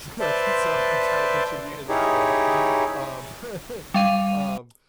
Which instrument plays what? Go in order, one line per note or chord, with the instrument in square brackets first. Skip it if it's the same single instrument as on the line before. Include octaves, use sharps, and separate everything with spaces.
[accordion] B4 C5 D5 E5 A5 C6
D#4 E4 G4 G#4 C#5
[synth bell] G3 F5 D#7